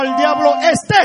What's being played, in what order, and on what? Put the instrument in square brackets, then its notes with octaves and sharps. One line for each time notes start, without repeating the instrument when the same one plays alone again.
[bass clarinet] C4 [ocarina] F5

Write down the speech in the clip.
al diablo, está